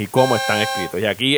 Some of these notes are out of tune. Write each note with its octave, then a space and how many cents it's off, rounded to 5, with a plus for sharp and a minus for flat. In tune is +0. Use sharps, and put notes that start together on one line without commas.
C5 +40 G5 +15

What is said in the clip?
y cómo están escritos. Y aquí